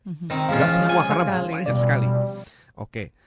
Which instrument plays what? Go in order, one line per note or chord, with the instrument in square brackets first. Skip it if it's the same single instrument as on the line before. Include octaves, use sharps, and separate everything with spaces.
[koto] D#3 C4
[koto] F3 C#4 F4 [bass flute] G#3 [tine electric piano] F5 F6
[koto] G#5
[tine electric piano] B2 D5 [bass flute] G3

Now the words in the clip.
Mm-hmm. Nggak banyak semua sekali. karena banyak sekali. Oke.